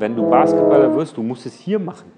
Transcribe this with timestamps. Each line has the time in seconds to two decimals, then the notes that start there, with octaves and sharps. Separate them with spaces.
0.17 G#2 E3 G#3 E4
0.59 D#4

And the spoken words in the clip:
Wenn du Basketballer wirst, du musst es hier machen.